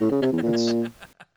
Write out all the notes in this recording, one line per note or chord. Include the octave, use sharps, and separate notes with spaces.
A2
C#3
C3
E2
A#2